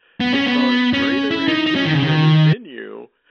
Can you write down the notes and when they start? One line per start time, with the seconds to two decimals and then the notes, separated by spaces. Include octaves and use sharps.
0.20 B3
0.33 C#4
0.46 B3
0.93 C#4
1.31 E4
1.48 D#4
1.67 D#4
1.76 C#4
1.85 D#3
1.94 C#3
2.03 D#3